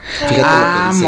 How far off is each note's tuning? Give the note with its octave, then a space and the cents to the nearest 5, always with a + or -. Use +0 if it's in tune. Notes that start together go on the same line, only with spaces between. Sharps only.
D4 -45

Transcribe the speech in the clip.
Fíjate ah, lo que dice.